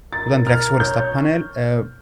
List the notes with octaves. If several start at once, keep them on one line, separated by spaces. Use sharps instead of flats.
A#4 A6
F6
C#5 G6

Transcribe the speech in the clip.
Όταν τρία ξεχωριστά πάνελ, ε,